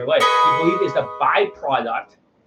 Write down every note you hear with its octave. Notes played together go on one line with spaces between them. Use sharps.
G#4 B4 D#5 C#6